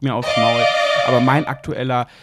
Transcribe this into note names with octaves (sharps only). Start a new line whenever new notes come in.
D5 D#5 F5 D6